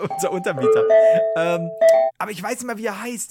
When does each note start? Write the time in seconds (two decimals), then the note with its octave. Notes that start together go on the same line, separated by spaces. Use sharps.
0.10 G5
0.58 C5
0.63 A4
0.77 C5
0.90 E5
1.03 E5
1.81 E5
1.94 G5